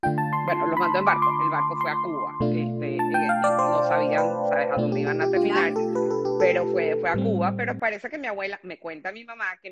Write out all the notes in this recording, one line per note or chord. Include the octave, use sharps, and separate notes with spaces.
D3 A3 D4 F4 G5
A5
C6
C6
B5
B5
D6
C6
C6
B2 A3 D4 F4
A5
G5
F5
D5
C5
B4
B2 A3 D4 F4
G4
G4
G4
F4
G4
A4
B4
A4
G4
A4
A2 G3 C4